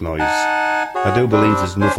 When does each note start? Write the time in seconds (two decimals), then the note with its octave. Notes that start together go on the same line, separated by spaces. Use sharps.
0.19 D#4 F#5 G#5 A5
0.95 F#4 G#4 C#5
1.32 G3 C4 D4
1.81 C#4 D4 C5 G#5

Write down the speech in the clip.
noise. I do believe there's enough